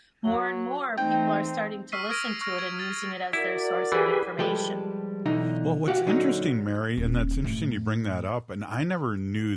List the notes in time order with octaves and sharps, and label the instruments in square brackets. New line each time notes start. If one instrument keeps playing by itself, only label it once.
[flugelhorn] F#3
[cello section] E3 A3 D#4 [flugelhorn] C4 [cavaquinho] G5
[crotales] C#6 E6 F6 B6 C7 D#7
D#6 F6 G#6 A#6 D7 D#7
C#6 F6 A#6
G#6
F6 A6
[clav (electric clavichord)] E4 [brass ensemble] F#4 A#4 D5
[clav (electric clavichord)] E3 [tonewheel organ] G4 G#4 B4
[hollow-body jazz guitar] F3 G3 G#3 G4 A4 B4
B1 D3 E3 D#4
F#4 G4 F5 F#5
A#2 D3 F#3 C#4 D#4 F#4
[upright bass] D#1
A2